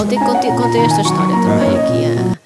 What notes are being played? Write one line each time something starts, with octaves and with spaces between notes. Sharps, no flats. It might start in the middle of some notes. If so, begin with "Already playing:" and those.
Already playing: G#3
A#5
C#4 G#5
F#5
A#2 A#5
A#5
D#3 A#5
G#5
F#3 C#6
C#6
A#3 A#5
D#5
C#4 C#5
D#5
A#2
F#3